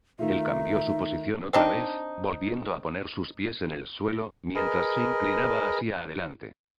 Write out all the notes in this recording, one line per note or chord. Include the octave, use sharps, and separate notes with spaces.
D#3 A3 D#4 F4 E5
C4 D4 D#4
G#4 A#4 B4 D#5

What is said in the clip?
Él cambió su posición otra vez, volviendo a poner sus pies en el suelo, mientras se inclinaba hacia adelante.